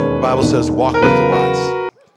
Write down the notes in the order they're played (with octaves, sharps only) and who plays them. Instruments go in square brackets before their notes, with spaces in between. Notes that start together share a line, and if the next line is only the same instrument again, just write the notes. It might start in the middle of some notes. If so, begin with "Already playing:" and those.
Already playing: [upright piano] E1 D#2 D#3 G#3 C#4 [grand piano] B4 C#5
[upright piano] E1 D#2 D#3
[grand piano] A#4
[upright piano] E2 C#3 F#3 [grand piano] B4
[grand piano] F#4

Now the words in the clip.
The Bible says, walk with the wise.